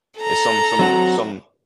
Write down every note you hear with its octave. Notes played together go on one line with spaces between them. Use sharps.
A4 A#5
F#3 C4 F#4